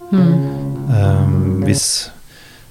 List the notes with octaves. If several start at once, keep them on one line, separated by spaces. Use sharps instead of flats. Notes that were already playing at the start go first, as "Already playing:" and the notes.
Already playing: F4
C#3
C#2
C#2
C#2
F#2
C#3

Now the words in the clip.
Mm. Eh, hvis